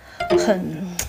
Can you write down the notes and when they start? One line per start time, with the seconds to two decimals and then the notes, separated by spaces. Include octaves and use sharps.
0.20 F5
0.30 F2 F3 G#3 D#5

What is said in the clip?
很